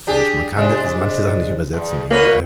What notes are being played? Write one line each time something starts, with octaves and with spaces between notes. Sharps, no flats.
D4 G4 G#4
C3 G#3 D4
E2
A#2 A#3 B4 C#5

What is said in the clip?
falsch. Man kann manche Sachen nicht übersetzen, irgendwie. I